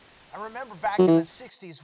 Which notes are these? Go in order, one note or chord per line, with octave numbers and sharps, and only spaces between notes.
F#3
E3